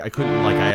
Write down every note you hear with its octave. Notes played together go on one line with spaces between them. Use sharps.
D3 D4 F4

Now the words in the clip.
I couldn't like I,